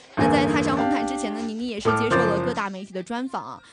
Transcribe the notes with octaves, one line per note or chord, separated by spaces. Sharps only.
A1 E2 G2 D3 A#3 G#5
D4 G4 F5
A2 A4 D6 F6
F#1 F3 A#4 C5 D6 A6